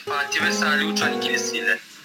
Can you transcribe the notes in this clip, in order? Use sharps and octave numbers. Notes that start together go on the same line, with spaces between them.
G#4
G#3 C4
A#3 B3 F#4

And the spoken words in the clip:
Fatih ve Salih Uçan ikilisiyle.